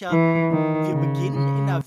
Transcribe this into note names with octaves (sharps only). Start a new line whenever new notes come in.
E3
D#3
C#3
C#3